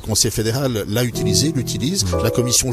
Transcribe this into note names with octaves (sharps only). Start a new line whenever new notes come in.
B2 E3 G#3 E4 F#4
D#4 F4 G#4 B4 C#5 D6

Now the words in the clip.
Conseil fédéral l'a utilisé, l'utilise, mmh. la commission